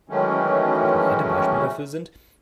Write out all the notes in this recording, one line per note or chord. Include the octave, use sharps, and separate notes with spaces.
D#3 E3 F#3 G#3 A3 C#4